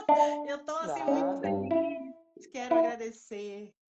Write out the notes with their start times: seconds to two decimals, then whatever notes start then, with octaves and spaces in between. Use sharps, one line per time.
0.09 D4
1.08 C#4
1.44 G2
1.71 E4
2.71 E4